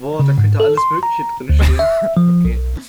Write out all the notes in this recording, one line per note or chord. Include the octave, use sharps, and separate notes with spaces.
C#3
G#2
A4
C6
A#5
D2
E5
F3
B1